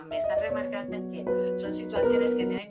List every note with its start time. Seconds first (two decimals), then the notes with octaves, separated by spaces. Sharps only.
0.11 E5
0.24 D#5
0.37 D5
0.49 B3 C#5
0.88 F#3
1.26 F#3 B4
1.65 D#4
1.96 B4
2.03 B3 A#4
2.41 F#3